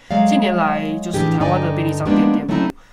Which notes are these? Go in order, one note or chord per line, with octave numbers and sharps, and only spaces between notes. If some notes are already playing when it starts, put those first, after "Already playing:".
F#3 G#3 D5 F5
A2 E3 G#3 D4 G4 G#4
G2 D3 D#4 D5 G5 G#5
F3 G3 G#3 A#3 B3 D4
F#3 A3 C4 C#4 D#4 E4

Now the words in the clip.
近年来，就是台湾的便利商店店铺